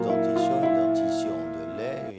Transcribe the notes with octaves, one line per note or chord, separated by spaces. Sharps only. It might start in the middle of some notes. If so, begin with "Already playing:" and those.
Already playing: A#2 F#3 A#3
E4
F4
E4